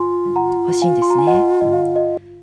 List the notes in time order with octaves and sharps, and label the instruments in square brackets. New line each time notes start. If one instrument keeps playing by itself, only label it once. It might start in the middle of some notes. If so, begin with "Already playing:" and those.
Already playing: [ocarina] F4 [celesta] G#5 C6
[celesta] F#5 A#5
F5 G#5
C6
A#5
G#5
D#5 F#5
D#5
F5
D#5